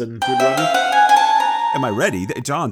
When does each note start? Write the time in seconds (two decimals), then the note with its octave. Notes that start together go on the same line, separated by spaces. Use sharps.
0.22 G5
0.40 E5
0.57 F5
0.74 F#5
0.92 G#5
1.09 G#5
1.17 A5
1.40 A#5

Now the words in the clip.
and Thithrandi? am I ready, John?